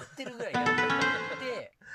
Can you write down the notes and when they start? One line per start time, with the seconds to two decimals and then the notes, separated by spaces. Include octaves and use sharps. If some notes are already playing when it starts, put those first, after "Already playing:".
0.54 B3
0.66 A4
0.78 B4
0.90 C#4
1.01 C5